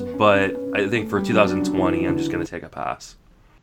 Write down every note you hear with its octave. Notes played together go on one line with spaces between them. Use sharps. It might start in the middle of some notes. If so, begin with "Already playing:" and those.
Already playing: B3
C#4
C#4
C#4
A3
G3
F#3
D4
F#3
E3
D3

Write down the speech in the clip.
Yeah. But I think for 2020, I'm just going to take a pass.